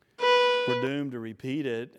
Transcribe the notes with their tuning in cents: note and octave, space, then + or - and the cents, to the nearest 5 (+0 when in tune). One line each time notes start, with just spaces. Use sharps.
B4 -10